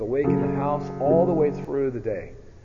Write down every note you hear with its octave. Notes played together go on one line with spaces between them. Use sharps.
C#3 F#3 A4
C#3 F#3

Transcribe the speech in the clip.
awake in the house, all the way through the day.